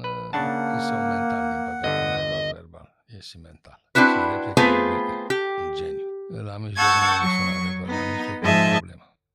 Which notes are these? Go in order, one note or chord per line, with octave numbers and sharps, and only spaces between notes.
B4
C#3 A#3 D4 F#5 A5
G1 D3 D#5
C4 D4 E4 F#4 B4
A3 B3 C4 F4 G#4 B4
G4
F#5 A5 C#6 E6 G6 G#6
F#3 C#6
B3 D#4
G#2 F3 D#5 E5 A5